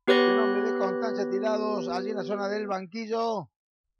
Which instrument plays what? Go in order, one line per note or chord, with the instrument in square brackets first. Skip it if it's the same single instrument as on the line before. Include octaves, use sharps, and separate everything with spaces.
[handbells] B3 G4 B4 C#5 F#6 A#6